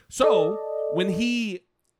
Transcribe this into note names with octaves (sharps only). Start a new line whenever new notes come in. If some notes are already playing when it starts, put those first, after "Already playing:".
A4 D5 D#5